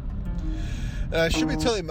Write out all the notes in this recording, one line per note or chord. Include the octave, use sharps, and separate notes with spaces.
G3
F3
D#3
G2
F2
F2
F2
G2
D#3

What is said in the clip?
And I should be telling.